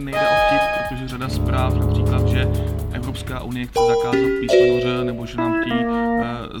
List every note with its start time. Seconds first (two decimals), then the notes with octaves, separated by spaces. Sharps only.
0.13 D#5 G#5
1.22 D2 G#2
3.76 A#4 G5 B5
4.13 C#4 G4
4.49 F#4 B4 C5 D5 E5
5.38 E4
5.71 A#3